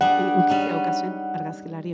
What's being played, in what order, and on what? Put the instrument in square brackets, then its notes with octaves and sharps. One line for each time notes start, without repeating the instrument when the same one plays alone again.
[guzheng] G3 D4 G#4 [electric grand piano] F#5
[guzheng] G3 C#4 D#4